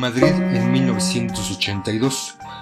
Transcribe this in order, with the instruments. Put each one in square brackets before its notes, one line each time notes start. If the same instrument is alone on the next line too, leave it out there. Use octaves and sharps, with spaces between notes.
[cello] F#3 [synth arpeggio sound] F4 C#5 D#5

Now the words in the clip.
Madrid en 1982,